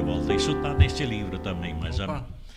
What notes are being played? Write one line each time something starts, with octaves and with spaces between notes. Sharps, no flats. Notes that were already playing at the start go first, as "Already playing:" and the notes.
Already playing: D2 D3 F3 C4
G4